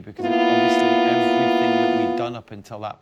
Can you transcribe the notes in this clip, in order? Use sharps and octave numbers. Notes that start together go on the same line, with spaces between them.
A#3 B3 E4 F4